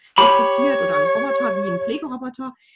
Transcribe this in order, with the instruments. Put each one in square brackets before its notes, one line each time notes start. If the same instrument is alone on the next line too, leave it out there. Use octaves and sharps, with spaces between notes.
[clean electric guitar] G4 B5 [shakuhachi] C#5